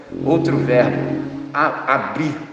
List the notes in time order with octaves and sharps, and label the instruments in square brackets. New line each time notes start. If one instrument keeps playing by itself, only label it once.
[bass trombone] F1 [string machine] C#3 C#4 D#4